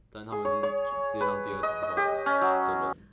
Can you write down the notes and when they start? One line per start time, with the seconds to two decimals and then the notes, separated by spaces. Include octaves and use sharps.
0.32 G#4
0.45 C#5
0.63 C#5
1.21 B4
1.63 D#5
1.82 D#5
1.97 G4
2.26 C#4
2.41 F#3